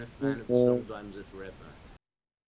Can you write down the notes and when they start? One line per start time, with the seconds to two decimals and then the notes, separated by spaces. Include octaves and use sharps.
0.22 C#3
0.50 B2